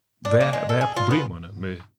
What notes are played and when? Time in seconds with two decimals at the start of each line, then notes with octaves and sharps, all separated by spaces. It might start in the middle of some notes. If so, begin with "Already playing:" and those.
0.25 D4
0.41 A#3
0.53 G#3
0.69 A4
0.81 G#4
0.96 F4
1.11 B3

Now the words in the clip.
hvad, hvad er problemerne med